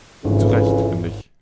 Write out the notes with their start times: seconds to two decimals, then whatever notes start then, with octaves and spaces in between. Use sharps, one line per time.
0.24 G#1 F2 C#3 E3